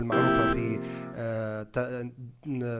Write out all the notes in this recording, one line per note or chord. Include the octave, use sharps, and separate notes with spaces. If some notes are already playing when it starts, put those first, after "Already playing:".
C3 F3 A#3 E4 F4 G4 C5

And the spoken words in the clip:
المعروفة في آه،